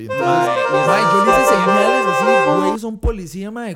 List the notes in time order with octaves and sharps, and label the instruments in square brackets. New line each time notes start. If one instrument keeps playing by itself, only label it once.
[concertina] C5
F4 A#4
D5
C5
A#4
G4 C5
A#4 D5
G4 C5
A#4 D5
G4 C5
D5
G4 C5
G4 C5
A#4
G4 C5
D4